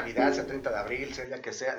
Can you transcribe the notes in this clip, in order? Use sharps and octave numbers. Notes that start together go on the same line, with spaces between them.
C#4 F#4 G#4 D5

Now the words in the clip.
Navidad, sea 30 de abril, sea el día que sea.